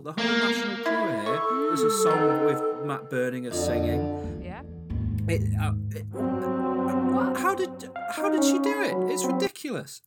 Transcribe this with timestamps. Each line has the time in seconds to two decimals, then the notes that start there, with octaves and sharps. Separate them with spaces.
0.18 A#3
0.86 E4
1.26 A4 C#6
2.07 B3 C4 D#4
3.51 F2 D3
4.24 E2
4.90 D#2 G#2
6.12 G2 F#3 C4
7.96 F5
8.18 D#4
8.38 C#4
8.66 B5
8.92 F#3
9.24 C4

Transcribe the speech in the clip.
The whole National crew are here. There's a Mm. song with Matt Berninger singing. Yeah. It, uh, it, What? How did how did she do it? It's ridiculous.